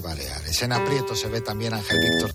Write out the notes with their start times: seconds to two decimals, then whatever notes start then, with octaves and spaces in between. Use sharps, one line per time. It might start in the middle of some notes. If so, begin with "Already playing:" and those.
0.75 G3
1.90 E2 A6